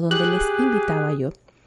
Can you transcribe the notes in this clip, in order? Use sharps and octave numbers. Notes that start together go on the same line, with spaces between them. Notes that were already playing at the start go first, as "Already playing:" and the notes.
G4 G#4 F#6